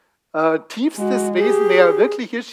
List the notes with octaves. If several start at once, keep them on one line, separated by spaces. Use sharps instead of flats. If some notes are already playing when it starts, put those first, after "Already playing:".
G#3 F#4
G4 G#4